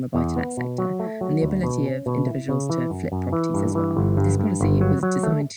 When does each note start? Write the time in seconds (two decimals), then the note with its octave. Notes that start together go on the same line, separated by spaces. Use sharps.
0.15 E2
0.36 B3
0.57 B2
0.78 F#3
1.00 A3
1.21 F#3
1.42 D2
1.63 B2
1.85 C#4
2.06 B2
2.27 E4
2.49 C#3
2.70 E3
2.90 F#2
3.12 F#2
3.33 E3
3.54 G2
3.75 E3
3.97 G1
4.17 G2
4.39 G2
4.61 G1
4.81 F#3
5.03 F#3
5.23 A3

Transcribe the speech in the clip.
the buy to let sector and the ability of individuals to flip properties as well. This policy was designed to